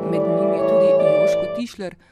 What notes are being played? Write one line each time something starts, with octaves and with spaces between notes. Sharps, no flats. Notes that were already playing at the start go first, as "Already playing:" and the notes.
Already playing: A2 E3 G3
D5
C#5
D5